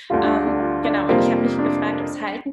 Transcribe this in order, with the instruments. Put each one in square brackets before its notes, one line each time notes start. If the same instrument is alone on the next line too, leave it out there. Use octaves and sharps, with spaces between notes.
[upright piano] D2 D3 G3 [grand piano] F4
[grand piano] D4
D4
F4
D4
[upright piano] F2 C3 G3 A#3 F4 [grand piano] C4
[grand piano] D4